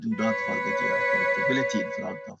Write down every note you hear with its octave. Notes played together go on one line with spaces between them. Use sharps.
B4 C#5